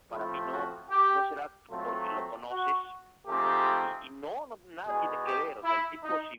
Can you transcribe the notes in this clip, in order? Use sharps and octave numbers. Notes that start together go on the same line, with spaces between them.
A2 F3 A3 C4 E4
F#4
G4
A#2 F#3 A3 C4 F4
F#4
G#2 F3 A3 C4 G4
E2 B2 G#3 G#4
G4
E4
D#4